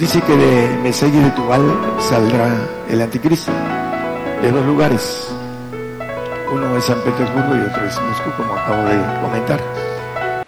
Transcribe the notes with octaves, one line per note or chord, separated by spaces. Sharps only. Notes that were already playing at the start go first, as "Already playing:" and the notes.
Already playing: C#3 F#3 B3
E5 E6
C#5 C#6
B4 B5
A4 A5
F#4 F#5
B4 B5
C#5 C#6
A2 F#3 A3 C#5 C#6
C#5 C#6
A4 A5
C#5
B4
A2 E3 B3 C#4 C#5
E5
F#4 F#5
E4 E5
B4
E4 E5
C#4 C#5
A4
B4
B4
B4
B2 B3
A4
E5
C#5
B4
E4 E5
B4 B5
E6
C#5 C#6
B4 B5
C#5 C#6
B2 B3
E5 E6
F#5 F#6
F#5 F#6
E5 E6
C#5 C#6
C#5 C#6
C#5 C#6
E5 E6
F#5 F#6
B2 A3 E5 E6
F#4 F#5
B4
B4
A4
B4
E5
F#4 F#5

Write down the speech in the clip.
dice que de Meseg y de Tubal saldrá el anticristo, de dos lugares. Uno es San Petersburgo y otro es Moscú, como acabo de comentar.